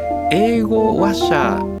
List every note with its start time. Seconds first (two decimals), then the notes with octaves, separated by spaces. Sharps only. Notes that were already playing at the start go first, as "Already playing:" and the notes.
Already playing: A4 D5 F5
0.10 D4
0.33 E4
0.54 A2
0.76 A#3 A5
0.98 E4 A5
1.21 F4 G5
1.36 A5
1.42 G3
1.51 A#5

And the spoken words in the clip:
英語話者